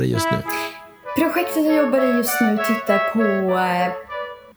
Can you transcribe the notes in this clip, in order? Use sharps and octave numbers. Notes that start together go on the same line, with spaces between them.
E4
E4 G#4
B4 D5
A4 C#5
A4 C#5
C#5 E5
D5 F#5
C#5 E5
C#5 E5
C#5 E5
B4 D5
A4 C#5
B4 D5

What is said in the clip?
i just nu? Projektet jag jobbar i just nu tittar på eh,